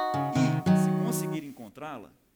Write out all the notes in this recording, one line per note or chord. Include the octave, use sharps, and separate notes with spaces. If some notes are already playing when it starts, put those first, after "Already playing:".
Already playing: D#4 F#4
C#3
C3 D#3
D#3 F#3